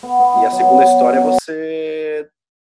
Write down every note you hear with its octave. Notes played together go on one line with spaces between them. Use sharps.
B3
B3
B2
F#3
B3
B3
B2
F#3